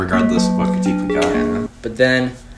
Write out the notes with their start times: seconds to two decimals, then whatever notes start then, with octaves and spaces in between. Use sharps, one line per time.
0.13 A#3
0.37 F#3
0.61 F#3
0.86 D4
1.10 G#4
1.34 A#3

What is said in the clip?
regardless of what critique we got. Yeah, but then